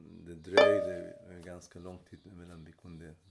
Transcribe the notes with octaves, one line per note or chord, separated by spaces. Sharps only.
D5 D#5